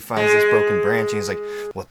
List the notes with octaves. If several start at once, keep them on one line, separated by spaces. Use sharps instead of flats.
G#3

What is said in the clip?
finds this broken branch and he's like, "What